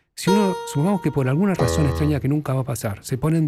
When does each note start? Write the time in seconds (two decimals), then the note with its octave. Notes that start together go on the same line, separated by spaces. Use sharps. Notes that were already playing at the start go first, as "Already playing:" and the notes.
0.28 A#4
1.59 E2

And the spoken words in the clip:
si uno, supongamos que por alguna razón extraña que nunca va a pasar, se ponen